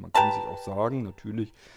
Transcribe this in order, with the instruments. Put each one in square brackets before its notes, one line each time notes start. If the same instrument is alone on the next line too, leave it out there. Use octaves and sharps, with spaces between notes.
[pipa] G4 B4 A5 A#5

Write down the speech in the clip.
Man kann sich auch sagen, natürlich,